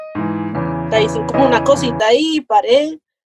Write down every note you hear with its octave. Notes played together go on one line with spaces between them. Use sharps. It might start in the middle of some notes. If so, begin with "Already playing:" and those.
Already playing: D#5
G#2 E3
E2 C#3 E3
E2 C#3 E3
E2 C#3 E3 D#5
E2 C#3 E3